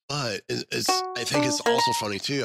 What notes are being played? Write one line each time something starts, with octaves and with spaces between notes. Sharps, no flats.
F#4
D4
A#3
A#5